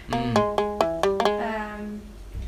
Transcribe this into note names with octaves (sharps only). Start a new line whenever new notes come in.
A#3
G#3
G#3
E3
G3
A#3
G#3